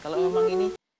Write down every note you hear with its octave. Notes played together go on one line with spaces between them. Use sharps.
F#4
A4
F#4